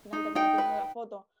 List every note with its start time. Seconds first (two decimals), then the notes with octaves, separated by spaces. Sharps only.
0.13 D#4
0.35 D#4 G5
0.58 B4